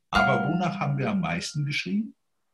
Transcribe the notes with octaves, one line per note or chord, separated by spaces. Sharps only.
G3 F5 F#5 F6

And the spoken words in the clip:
Aber wonach haben wir am meisten geschrien?